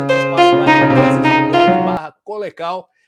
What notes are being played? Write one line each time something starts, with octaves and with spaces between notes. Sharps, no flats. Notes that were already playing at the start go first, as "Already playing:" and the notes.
Already playing: C#3
C5
F4
C#3
C#3 D#4
C#3
C3
C#3 C4
D#4
F4
F#3